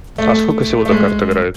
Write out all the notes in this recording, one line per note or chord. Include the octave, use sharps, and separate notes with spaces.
A3
A3
G#3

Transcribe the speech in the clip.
А сколько всего-то карт играют?